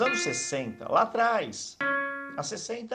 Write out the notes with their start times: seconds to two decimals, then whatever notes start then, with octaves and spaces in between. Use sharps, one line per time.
0.06 F4
1.81 C#4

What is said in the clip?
anos 60, lá atrás, há 60